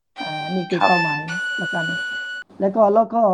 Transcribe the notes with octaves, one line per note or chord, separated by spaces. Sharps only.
G5
A5
F#6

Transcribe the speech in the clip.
อ่า นี่คือเป้าหมายประการแล้วก็แล้วก็